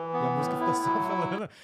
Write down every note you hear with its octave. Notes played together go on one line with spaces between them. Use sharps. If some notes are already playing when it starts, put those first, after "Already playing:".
Already playing: E3
B3
A2
E4
F#3
E4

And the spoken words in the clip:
E a música fica só falando,